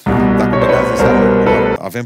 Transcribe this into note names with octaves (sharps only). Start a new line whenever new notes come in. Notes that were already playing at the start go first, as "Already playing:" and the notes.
C2 B2 G3
C#5
C5
B4 C#5
C2 B2 G3 A#4 C5
A4 B4